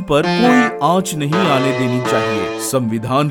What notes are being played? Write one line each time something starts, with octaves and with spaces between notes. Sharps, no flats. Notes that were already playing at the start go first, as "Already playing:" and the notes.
F3
D3
A2
B2
A2